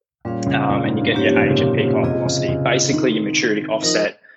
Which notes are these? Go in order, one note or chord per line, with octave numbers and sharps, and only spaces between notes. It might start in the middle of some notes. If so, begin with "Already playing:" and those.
A#2 G3 C#4 G#4 C#5 F5
C#3
A#2
G#2
G2
G#2 A#3 C#4 G4 C#5
F3
D#3
C#3
C3
A#2
C3 F4 G#4 D#5
C#3
C#3
D#3 C4 D#4 A#4
F3 D#4 A#4 D#5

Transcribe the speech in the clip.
um, and you get your age at peak height velocity. Basically, your maturity offset